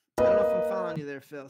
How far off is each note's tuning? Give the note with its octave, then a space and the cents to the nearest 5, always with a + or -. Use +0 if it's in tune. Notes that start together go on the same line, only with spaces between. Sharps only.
A#3 +0 B4 +0 D#5 +0